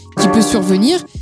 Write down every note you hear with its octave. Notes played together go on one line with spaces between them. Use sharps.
D#3 F#3 D4 F4 G4 C#5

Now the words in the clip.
qui peut survenir